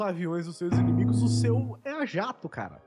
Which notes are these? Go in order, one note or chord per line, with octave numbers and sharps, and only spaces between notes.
A2 B3 C#4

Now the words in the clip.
aviões dos seus inimigos, o seu é a jato, cara.